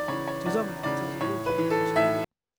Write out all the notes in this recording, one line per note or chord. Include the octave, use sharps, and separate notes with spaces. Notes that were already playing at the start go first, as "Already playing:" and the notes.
Already playing: E2 D5
C#3 E3 C#5
C#5
E2 D5
C#3 E3 D5
A2 C#5
B4
E3
A4
A2 E5